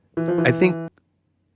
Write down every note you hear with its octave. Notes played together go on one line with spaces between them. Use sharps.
E3
F3
E3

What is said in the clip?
I think